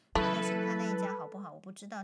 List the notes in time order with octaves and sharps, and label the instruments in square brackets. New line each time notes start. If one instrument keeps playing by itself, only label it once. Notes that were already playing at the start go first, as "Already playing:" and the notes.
[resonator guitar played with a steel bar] C#3 E3 E4 [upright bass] F#3 [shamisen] A3 [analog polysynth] A4 B4